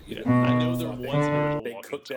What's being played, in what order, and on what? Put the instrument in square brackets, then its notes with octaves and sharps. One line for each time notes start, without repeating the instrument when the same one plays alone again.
[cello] B2
D3